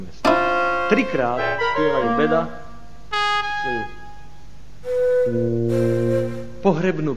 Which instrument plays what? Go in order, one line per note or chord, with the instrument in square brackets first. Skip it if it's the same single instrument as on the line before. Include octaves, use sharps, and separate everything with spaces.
[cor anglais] C#4 [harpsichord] D4 E4 [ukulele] F4 [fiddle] C5
[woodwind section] C#2 A#2 G#4 A4 E5 G5
A#4 B5
A#4 C#5 C6
A#3
[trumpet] G#4
G#5
[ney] B4
[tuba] A#2
[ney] C5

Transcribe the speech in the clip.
mesto. Trikrát spievajú beda svoju pohrebnú